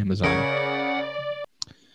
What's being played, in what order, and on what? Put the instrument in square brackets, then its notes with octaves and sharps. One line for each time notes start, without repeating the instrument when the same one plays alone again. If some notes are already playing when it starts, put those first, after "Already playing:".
[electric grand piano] C#3 [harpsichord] A#4 C#5 [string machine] D5 [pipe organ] F#5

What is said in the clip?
amazon